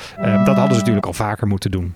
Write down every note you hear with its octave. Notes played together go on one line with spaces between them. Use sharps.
G3 E5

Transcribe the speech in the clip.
eh, dat hadden ze natuurlijk al vaker moeten doen.